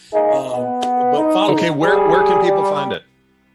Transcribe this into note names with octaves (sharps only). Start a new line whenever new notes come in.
A#3 D#4 G#4
B3
D#4
G3 G#4
G3